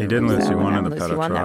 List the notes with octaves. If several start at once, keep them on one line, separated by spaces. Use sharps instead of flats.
D4
C4
F#4
G#3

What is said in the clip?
he didn't lose. lose. He won in the pedo He won trial.